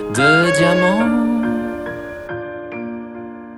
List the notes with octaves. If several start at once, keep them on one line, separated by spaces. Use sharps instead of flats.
F5
C#5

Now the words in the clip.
de diamant.